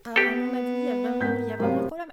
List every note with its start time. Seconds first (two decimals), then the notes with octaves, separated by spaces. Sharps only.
0.16 B3 G4 A4
1.21 G#2 A#4 G6 B6
1.60 F#2 A2 C3 A#4 F5